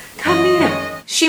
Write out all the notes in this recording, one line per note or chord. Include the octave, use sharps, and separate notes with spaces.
F#2 E3 G#3 C#4 D#5
F#2 D#3 G#3 C#4